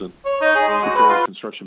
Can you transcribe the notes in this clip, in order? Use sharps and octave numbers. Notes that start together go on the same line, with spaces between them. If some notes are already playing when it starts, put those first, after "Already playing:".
C#5
D#4
G#4
G#3
F#4
B4
F4